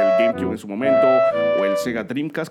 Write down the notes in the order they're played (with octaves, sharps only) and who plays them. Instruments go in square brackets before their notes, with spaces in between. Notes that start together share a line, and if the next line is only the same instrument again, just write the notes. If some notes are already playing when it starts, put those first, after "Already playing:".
Already playing: [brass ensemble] C#5 E5
F#2 E3 B3
A2 G3 B3 C#5 E5
A2 E3 B3 B4 D5
E2